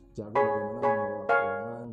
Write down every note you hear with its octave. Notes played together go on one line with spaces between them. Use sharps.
G#4 C#5 G#5 B5
G#4 C#5 G#5 B5
A#4 C#5 F5 G#5 C#6